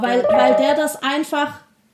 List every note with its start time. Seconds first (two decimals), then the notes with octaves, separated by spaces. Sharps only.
0.24 D5
0.29 D#5
0.34 G#5